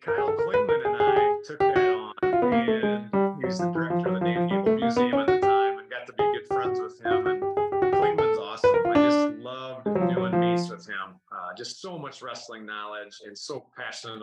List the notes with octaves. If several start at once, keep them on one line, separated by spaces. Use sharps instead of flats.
A#4
G#4
A4
A#4
B4
A#4
G#4
G#4
G4
G#4
G4
F#4
F#4
F4
B3
A#3
A3
G#3
G3
F#3
F3
E3
F3
F#3
F3
F3
G3
A3
A#3
B3
C#4
F#4
G4
G#4
G4
F#4
F4
F#4
F#4
G4
G#4
G4
F#4
G4
G#4
A4
B4
A#4
F4
D4
G#3
F#3
F3
F#3
F3